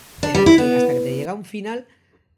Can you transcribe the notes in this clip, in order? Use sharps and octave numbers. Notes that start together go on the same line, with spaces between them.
D4
G3
E4
B3